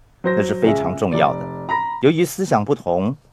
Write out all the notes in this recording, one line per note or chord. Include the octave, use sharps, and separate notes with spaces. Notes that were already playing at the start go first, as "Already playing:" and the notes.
F#3 C5 A#6
C#2 C#4 G#4 E5
F1 D5
A#5 B5 A#6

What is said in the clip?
那是非常重要的。由于思想不同，